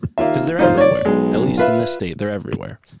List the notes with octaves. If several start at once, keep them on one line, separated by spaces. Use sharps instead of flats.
D#2 A#3 F4 E5
F1 D#4 F4 C5
C#5 D5
B1 G#3
F4 B4 E5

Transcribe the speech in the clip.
because they're everywhere. At least in this state, they're everywhere.